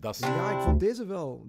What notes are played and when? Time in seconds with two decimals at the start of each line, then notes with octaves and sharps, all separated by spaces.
0.23 C3 D4 E4
0.67 D2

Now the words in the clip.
Dat is, Ja, ik vond deze wel.